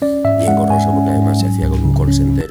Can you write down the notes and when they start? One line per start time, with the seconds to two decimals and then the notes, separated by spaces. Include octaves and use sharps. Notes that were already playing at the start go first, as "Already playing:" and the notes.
0.02 C#4 D5
0.25 G#2 E5
0.48 G#3 F#5
0.70 G#2 G#5
0.93 C#4
1.16 G#2
1.40 F#3
1.62 C#2
1.85 C#3
2.08 C#4